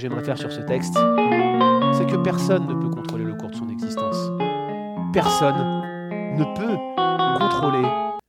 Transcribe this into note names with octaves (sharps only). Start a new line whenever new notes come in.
D3
D3
F2
A#3 D5
G#4
B2
F4
F#4
A#3
C5
C#3 C#5
F3
C#3
E3
E3
A3
A#2
A3
C#5
F3
D3 G#4
G#3
F2
A4
C4 G#4
F3
F3
G#3
C4
C4
E3 F#4
F#4
C3
F4
C3
G4
A3 G#4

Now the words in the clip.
j'aimerais faire sur ce texte, c'est que personne ne peut contrôler le cours de son existence. Personne ne peut contrôler